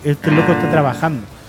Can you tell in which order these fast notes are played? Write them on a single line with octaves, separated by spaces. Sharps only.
G2 F3 A#2 D3